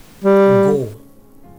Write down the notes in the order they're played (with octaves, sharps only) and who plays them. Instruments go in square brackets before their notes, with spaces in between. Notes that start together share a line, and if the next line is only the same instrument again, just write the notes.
[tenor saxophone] G3